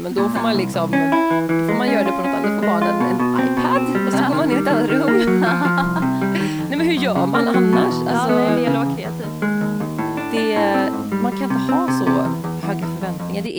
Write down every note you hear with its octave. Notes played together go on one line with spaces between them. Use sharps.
A#2
A#2
C2
C2
C#4
E4
E3
E3
G#3
C#4
F4
C#4
G#3
G#3
F4
B2
B2
C4
B2
C4
G3
C3
D#3
G3
D#3
D#3
A#3
F#3
F3
F3
C2
C3
G3
D#3
F2
F2
F#2
C#3
A#3
F#3
B2
E2
E2
B3
E3
C#3
E2
E2
D#2
G#3
D#2
D#2
A2
D4
D4
A2
C4
G#2
G3
G3
C3
C4
C3
C3
E2
E2
E2
E2
F2
F2